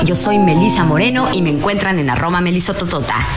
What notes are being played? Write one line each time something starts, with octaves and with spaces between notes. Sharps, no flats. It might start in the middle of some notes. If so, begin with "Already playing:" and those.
Already playing: C3
C4
G#5
F3
C3 A#5
C3
C4
D#3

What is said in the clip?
Yo soy Melisa Moreno y me encuentran en arroba melisototota.